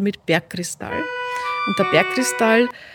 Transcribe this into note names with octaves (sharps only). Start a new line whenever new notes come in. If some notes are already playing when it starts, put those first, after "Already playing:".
B4
D6
F#4
B4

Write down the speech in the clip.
mit Bergkristall. Und der Bergkristall